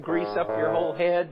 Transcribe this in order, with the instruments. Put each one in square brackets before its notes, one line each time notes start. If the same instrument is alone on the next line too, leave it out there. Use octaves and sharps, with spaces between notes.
[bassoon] G#2
A2